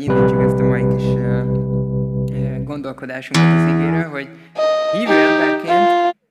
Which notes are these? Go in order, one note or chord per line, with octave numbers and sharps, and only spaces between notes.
A#1 C3 G3 B4
E2
D#5
D#4 G4
F4